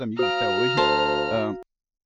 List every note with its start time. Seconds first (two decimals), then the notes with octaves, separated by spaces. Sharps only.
0.19 F#4 F5 A#5 F6
0.77 D2 C5 A5